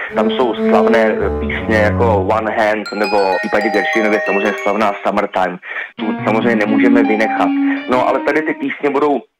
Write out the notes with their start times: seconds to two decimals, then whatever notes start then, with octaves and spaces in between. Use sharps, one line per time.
0.10 A3
0.57 A3
1.21 D2
1.53 F#2
2.86 F6
3.04 G#5
3.18 F#6
3.32 D#5
3.43 A#6
3.61 G5
3.74 D#5
3.93 C#6
4.14 A#6
4.26 G4
4.46 C#6
4.58 C#7
5.99 A#3
6.19 B2
6.41 G#3
6.68 C#4
7.05 G5
7.37 C#4
7.77 D5
7.91 D#4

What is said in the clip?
Tam jsou slavné písně jako One Hand, nebo v případě Gershinově samozřejmě slavná Summertime. Tu samozřejmě nemůžeme vynechat. No ale tady ty písně budou